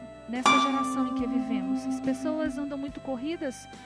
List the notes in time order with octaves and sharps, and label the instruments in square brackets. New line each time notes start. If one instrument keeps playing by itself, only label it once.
[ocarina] C4 [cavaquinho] D6